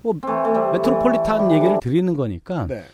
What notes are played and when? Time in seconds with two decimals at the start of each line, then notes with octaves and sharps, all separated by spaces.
0.23 E3 A3 C4
0.45 A3
0.54 G3 C4
0.83 E3 A3
1.39 G3
1.50 E3
1.61 D3